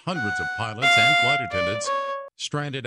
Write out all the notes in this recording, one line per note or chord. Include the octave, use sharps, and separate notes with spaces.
F#5
F5
D5
C#5